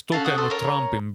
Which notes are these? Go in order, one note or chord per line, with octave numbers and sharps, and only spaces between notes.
C#4 F#4 A4 F5 A5
D#5 F#5
A4 C5
A#4 C#5